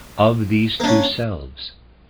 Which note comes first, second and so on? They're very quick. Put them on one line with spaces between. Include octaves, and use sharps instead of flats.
A#3 D4 C#4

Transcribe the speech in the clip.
of these two selves.